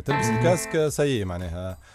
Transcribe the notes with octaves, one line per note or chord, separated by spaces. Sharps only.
A3 C4 A4